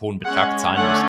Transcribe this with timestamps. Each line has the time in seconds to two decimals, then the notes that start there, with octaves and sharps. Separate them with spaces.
0.25 G#3 C#4 F#5
0.76 D3 A3 C#4 F#5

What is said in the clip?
hohen Betrag zahlen musst.